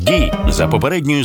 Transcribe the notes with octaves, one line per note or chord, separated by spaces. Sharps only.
D#5
G3
D#3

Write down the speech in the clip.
дій за попередньою